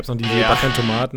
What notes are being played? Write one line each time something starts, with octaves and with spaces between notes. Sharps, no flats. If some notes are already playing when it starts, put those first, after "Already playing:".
B2 F#4
D2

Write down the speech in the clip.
habt noch diese Ja. gebackenen Tomaten